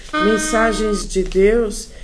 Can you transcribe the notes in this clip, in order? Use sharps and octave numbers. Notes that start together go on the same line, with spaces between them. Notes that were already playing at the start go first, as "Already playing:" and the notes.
D#4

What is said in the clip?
mensagens de Deus